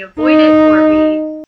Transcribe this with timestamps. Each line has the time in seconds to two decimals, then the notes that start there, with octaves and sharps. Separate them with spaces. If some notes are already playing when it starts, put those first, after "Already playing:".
0.21 D#4